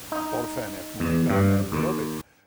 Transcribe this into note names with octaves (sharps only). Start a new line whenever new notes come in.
D#4
E2
G2
D#2